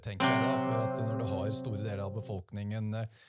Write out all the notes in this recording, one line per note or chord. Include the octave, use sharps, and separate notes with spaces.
C3 F#3 C4